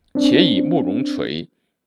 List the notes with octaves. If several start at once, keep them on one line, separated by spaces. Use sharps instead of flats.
C4 D4